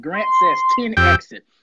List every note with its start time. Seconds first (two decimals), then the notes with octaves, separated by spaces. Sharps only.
0.14 C6
0.97 F2 G4 G5 E6